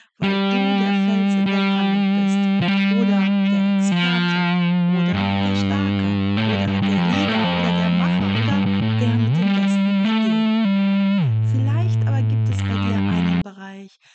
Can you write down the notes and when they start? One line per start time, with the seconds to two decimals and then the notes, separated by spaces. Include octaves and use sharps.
0.23 G3
1.46 G3
2.61 F3
2.68 G3
3.91 F3
5.13 G2
6.37 A2
6.52 G2
6.67 G2
6.82 G2
6.97 F2
7.12 G2
7.28 A2
7.44 F2
8.20 G2
8.35 A2
8.51 G2
8.66 G2
8.82 A2
9.36 F3
9.42 G3
10.05 A3
10.65 G3
11.27 A2
12.50 G2
13.11 F2